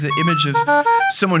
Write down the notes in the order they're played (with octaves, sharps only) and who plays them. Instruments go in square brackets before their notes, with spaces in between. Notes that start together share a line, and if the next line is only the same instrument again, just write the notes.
[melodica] C#6
E6
A#4
D4
A#4
G5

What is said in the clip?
the image of someone